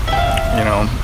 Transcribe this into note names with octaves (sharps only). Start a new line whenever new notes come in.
E5 F5 G5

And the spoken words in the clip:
you know,